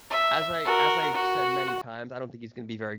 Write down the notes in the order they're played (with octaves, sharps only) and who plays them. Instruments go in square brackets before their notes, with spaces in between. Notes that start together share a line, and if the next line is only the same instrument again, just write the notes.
[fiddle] E5
F#4 A#4
F#4